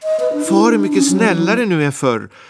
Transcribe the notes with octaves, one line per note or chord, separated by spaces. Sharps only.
D#5
B4
D4
E4
D4
C#4
F#3
E4
F#3